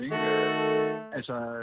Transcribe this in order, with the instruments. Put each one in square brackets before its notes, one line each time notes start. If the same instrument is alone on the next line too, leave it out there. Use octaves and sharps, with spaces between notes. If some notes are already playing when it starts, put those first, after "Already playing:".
[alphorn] D#3 [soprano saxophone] A3 [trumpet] F#4 [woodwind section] A4